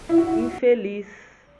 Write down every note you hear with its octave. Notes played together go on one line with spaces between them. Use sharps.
E4
F#4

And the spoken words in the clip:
infeliz